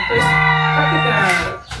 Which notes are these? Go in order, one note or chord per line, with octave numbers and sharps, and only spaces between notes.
D#3 F5 D6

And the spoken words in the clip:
То есть, как это,